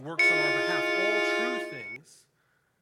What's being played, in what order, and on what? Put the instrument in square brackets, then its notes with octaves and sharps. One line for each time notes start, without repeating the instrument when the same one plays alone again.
[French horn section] E4 G#4 D#5 [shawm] F4 [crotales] C#7